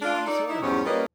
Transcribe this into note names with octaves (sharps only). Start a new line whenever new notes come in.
D4 F4
D#4 A4 D5
D#4 E4
E2 G#2 F#3 G3 C4 C#4
G3 A#3 C#4 F4 B4 D#5